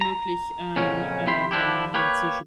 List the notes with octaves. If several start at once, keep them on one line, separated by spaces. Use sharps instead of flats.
A#5
F2 A#2 C#3 F#3 C#4
F2 C3 E4 G4 B5 C6
D3 F3 D4 E4 G4
A#3 G4 B4 C#5